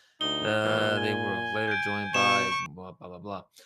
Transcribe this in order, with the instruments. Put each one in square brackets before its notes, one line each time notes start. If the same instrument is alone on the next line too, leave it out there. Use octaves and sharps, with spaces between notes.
[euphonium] D2 [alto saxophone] D#4 [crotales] G7
[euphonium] A#2 [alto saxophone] E3
[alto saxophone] G#5
[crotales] G6 D7
[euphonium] B2 [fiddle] C#6 [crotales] E7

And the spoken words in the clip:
Uh, they were later joined by blah blah blah blah.